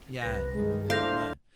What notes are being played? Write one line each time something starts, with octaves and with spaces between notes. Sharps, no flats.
C2 C3 B4 A#6
G2 D#3 G#3
D4 E4 A4 C5 F5 G6 A#6